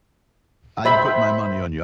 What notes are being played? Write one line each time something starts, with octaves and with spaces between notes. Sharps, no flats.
C5 E5 B5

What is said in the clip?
I'd put my money on you.